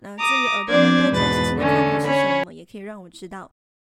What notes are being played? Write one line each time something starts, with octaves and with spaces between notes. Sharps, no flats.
A#5 D6 D#6
F3 C4 D4 C5 D5 G#6
E2 G#2 B2 B4 B5 A6
D3 A3 C#4
C#4 C#5 B5